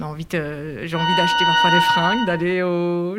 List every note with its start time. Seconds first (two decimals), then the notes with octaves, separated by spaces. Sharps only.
0.97 A#5 F#6